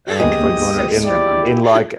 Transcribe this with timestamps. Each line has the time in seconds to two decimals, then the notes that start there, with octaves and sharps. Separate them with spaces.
0.20 D2 G#3 A#3 B3 G4 D#5 D#6
1.05 E4 G4 D5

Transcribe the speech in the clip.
and we're doing so it in, in like